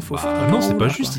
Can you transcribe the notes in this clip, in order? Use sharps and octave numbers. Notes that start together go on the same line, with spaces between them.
D4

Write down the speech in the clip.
Faut, Bah non, c'est pas juste, quoi.